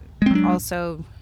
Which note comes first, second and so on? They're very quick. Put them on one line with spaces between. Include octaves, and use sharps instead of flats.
G#3 C4 F#3 D4